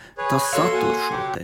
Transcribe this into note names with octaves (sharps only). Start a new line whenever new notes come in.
G#4 B4 C#5
A#3 F#4 A4 C#5 F5 C6 E6
F#5 G#5
C#3 F#3 G4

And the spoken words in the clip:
tas satur šo